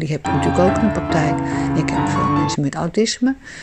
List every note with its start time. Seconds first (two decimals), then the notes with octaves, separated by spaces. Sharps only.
0.25 F2 C#3 F3 G5
0.46 G5
0.56 G5
0.67 D2 D3 F3 E5
1.09 E2 C#3 E3 F5
1.52 C#2 C#3 E3
1.90 A5
1.94 G2 D3 F3 A#5
2.16 C#6
2.36 E3 A5